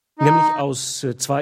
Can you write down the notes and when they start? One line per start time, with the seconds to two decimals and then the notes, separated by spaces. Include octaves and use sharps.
0.19 D#4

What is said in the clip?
nämlich aus 2.